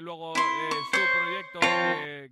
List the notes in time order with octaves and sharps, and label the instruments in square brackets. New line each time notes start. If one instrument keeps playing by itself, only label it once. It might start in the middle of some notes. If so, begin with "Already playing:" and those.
[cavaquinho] E4 C6
C#6
[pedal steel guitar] C5 [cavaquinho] C#5 C#6
[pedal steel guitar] F3 C4 F4 [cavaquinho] C#5 A5